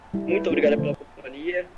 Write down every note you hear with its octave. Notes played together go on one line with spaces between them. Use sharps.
G3 E4
E4 B4
C#4 D4 F4 G4 A4
A3
D3 F3 C5